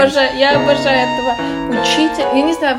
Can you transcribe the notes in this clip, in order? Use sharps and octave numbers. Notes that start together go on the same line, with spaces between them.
A5
C#3 B3 D#4 E4 G#4 A#5
A#5
E3 C#4
A#3 C5 A5 A6
G#4 B4 C#5 F#5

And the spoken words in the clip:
обожаю, я обожаю этого учителя. Я не знаю,